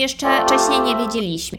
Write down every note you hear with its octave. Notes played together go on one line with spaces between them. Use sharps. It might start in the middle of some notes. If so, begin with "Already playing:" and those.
A3 C4 F4 D5
G4
G4
E5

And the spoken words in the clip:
jeszcze wcześniej nie wiedzieliśmy.